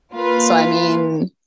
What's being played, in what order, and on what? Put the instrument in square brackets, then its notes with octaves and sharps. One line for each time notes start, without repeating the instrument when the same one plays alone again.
[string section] A#3 F4 B4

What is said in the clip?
So, I mean,